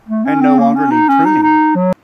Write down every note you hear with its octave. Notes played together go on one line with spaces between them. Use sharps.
A3
C#4
C4
A#3
C#4
D#4
C#4
D#4
D#4
F#3